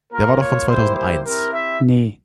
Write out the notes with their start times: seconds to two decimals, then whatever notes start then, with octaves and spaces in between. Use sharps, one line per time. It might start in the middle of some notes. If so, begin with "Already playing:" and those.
0.13 A#3 F4 A#4
0.41 C#5
0.69 G3 A#3 E4 G4 C5
0.96 C5
1.25 C4 E4 G4 A#4
1.53 E5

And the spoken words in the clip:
Der war doch von 2001, Nee.